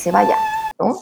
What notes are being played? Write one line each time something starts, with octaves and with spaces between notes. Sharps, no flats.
A5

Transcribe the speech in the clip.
se vaya, ¿no?